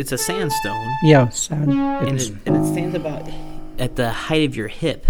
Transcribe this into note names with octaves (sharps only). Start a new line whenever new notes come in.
A4
A5
C#4
G#1 D#3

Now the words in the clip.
It's a sandstone, yeah, sand. It and is, it, and it stands about at the height of your hip.